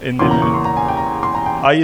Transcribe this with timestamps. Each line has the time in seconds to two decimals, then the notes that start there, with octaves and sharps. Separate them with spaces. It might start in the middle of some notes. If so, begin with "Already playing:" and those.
0.19 E2 C#3 E3 A#3 C#4 C6
0.31 A#5
0.42 C#6
0.54 C6
0.65 A#5
0.77 G#5
0.88 G5
0.97 A#5
1.23 C6
1.35 A#5
1.46 G5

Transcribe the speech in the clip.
en el, hay